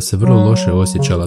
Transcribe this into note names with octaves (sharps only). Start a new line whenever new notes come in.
F#3
C#3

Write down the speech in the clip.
se vrlo loše osjećala